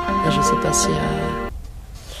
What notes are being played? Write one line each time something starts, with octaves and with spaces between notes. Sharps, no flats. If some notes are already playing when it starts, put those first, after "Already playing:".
Already playing: F4 C6
G3
G3
A#3
F4
G3
G3
A#3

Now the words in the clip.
Ah, Je sais pas s'il y a.